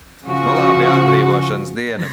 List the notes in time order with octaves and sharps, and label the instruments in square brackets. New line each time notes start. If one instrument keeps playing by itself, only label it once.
[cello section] C#3 F3 F#4